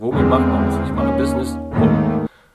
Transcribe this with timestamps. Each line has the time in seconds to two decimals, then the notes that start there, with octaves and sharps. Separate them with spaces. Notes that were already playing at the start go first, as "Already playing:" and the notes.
0.11 E2 D3 G#3 C4
0.92 D#2 C#4
1.72 D#2 G#2 D#3 A3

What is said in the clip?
Womit macht man das? Ich mache Business, um